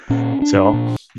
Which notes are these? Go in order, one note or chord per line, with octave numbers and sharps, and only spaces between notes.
A#2 C#4
D4
A#2